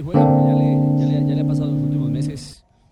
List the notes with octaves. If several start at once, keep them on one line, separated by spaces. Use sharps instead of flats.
D3 A#3 C4 D4